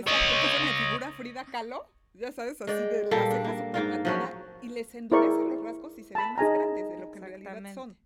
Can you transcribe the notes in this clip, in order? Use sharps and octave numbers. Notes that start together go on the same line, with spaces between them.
C#5 D#5
G#3 D5 G5
A#2 G3 A#3 A4
D4
A#3
G#2 A#3 F4
F3 F#3 C#4
E4 G#4 A#4 C5 D5 C#6
A5 B5
D#4 G#4 G#5 A#5